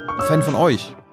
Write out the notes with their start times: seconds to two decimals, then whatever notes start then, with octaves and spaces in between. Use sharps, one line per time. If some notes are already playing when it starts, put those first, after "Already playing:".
Already playing: F6 G6
0.08 C#6
0.19 C#5 E6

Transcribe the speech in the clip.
ein Fan von euch.